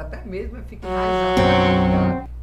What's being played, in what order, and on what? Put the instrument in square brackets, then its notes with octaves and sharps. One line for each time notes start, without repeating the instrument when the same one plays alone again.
[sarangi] F#3
[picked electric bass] B1 F#2 [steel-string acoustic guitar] C4